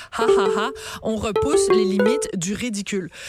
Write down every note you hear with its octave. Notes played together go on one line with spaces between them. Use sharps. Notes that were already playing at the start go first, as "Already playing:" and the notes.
A4
G4
A4
A4
G4
F#4
B4
A4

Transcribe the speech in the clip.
ha ha ha, on repousse les limites du ridicule.